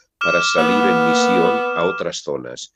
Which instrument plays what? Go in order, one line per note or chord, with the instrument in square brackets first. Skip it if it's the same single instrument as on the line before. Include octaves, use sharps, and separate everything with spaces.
[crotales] D6 F6 E7
[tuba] A#3 [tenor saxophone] B3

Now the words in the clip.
para salir en misión a otras zonas.